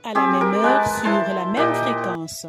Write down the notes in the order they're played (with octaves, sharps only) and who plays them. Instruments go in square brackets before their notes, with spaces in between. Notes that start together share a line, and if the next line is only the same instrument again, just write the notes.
[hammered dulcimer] C4 G4 G#4
G4 A#4
G#3 B4 A5
E4 C5 A5 C6
A#2 G4 D#5